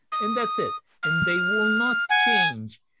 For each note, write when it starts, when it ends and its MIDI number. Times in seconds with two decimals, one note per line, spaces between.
0.12 0.76 87
1.03 2.04 89
2.10 2.41 78
2.10 2.48 80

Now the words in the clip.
and that's it. And they will not change